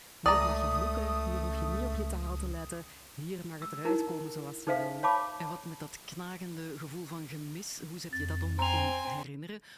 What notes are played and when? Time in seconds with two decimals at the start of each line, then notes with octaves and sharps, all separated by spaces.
0.26 C#2 A3 D5 A#5 D#6
3.62 E6
3.85 D#4 E4 A#4
4.67 D#4 A4 C5 E5 F5
5.03 C#5 F5 A5 B5 D6
8.13 F2 A6
8.59 C4 C5 G#5 A#5 F7